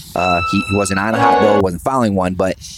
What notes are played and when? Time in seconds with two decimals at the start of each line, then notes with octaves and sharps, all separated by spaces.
0.17 E6
1.13 A#3 B3 C#4 D4 C#5 F#5